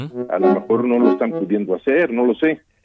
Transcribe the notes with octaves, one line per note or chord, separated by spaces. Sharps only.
B2
G#3 C#4 F#4
B2
G#3 C#4 F#4
E3